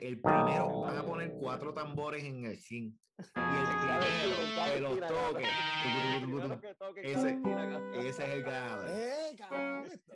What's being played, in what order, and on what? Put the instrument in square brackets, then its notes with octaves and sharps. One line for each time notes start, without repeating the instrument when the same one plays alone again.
[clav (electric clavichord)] B1 D#3 G3
[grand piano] F2 B2 F3 [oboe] G#4
[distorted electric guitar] A3
A#4 G5
[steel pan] C4
[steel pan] G3 [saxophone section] B4
[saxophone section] F#3 A#3 C#4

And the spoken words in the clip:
El primero, van a poner cuatro tambores en el zinc. Y el primero que los toque. ese, ese es el ganador. Eh, cabrón,